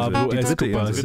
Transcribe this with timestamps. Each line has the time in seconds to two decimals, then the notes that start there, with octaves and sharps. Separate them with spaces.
0.14 C#4
0.43 B3
0.73 G#3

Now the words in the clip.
Pablo die dritte Insel.